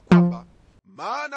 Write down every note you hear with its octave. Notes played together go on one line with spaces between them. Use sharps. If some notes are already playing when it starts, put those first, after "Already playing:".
F3